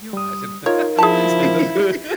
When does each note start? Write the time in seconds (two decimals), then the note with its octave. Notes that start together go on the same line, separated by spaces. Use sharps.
0.13 G3 D#6
0.66 D#4 F4 A#4 C#5
0.98 F3 E4 G#4 A5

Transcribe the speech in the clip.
yo. Ah, Entonces...